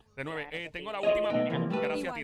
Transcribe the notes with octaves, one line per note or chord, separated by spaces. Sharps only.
F4 G#4 C#5 D#5
B1 A3 B3 D#4 D#5 G5
C3 E3 F3 A#3
G3 A3 A4 B4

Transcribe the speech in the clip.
De nueve. Claro Eh, tengo sí. la última. A. Gracias Igual, a ti.